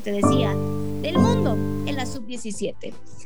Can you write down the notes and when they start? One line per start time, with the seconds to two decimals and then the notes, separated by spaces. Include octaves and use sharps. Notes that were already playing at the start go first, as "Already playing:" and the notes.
0.23 G2 D3 G3 D5 D6
1.15 G2 D3 G3 C5 C6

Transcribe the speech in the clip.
te decía del mundo en la sub-17.